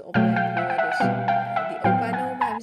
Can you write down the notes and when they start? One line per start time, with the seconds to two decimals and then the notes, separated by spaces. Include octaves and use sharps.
0.14 B2 F#3 A3 F5 G5
0.36 F5 G5
0.57 E5 F#5
0.70 G5
0.78 E5 F#5
0.91 F#5
1.00 B2 G3 B3 F5 G5
1.28 F5 G5
1.56 E5 F#5
1.84 A2 F#3 B3 F5 G5
2.13 F#5 G#5
2.41 G#5 A#5